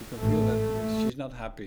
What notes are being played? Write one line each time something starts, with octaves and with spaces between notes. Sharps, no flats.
A1 G#2 A3